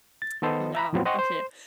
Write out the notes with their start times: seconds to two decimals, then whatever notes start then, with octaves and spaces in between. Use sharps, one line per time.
0.22 A6
0.42 D#3 B3 A4 C5 D#5
0.75 E5 A#5 B5
0.93 E2 A2 F3 F#3 B3 C4
1.05 C5 D#5 F#5 G5 C6 C#6
1.19 C5